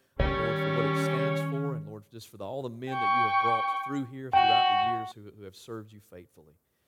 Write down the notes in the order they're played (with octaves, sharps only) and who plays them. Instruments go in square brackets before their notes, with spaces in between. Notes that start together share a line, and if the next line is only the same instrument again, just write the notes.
[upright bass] D#3 [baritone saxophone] G3 [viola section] C#4 [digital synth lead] C#5
[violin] G5 C#6
[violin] F#4 [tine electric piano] G5